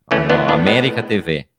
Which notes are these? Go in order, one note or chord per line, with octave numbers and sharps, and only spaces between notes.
E3 A3 C#4
E3 B3 D4
A2 B3 D4
A2 G#3 B3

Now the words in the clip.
No América TV.